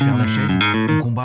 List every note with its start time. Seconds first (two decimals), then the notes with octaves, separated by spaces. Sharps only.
0.01 C#3
0.12 B2
0.24 A2
0.37 G#2
0.49 F#2
0.60 G#2
0.74 A2
0.89 D#3